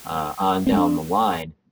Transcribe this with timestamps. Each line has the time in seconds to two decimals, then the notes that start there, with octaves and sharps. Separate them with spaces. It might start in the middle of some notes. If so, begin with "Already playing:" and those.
0.67 C4
0.72 G#3
0.77 D4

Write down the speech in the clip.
uh, on down the line,